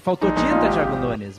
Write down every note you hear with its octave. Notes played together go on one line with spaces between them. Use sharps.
A#1 D#4
A#1 D#4
A#2 F4
G#1 G4
G#1